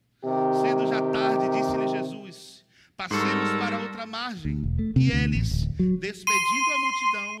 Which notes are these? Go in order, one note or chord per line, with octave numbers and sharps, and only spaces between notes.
C3 D#3 G4
G#2 G3 A4 A#4 C6 C#6 E6
D2
E1
A3
C3
D2
A1
D1
F#3
C6 D#7